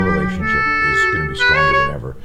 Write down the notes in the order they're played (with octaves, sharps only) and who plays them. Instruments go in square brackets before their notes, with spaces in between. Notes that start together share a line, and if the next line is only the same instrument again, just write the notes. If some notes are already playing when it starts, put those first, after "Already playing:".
Already playing: [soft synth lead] F#3 [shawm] G4
[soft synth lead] A3 [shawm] A4
[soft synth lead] D4
G4
F#4
G4
[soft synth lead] G4 [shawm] B4
[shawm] C#5
C#5
[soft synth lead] A4